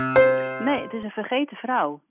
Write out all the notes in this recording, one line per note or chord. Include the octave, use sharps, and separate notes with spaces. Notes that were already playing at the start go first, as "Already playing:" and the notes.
Already playing: C3
C5